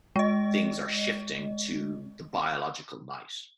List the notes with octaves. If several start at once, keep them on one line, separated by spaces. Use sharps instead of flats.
G#3 D#5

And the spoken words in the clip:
things are shifting to the biological night